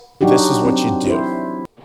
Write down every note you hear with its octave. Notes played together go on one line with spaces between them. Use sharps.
F#3 D4 D#4 F#4 G4
C4
E4 C5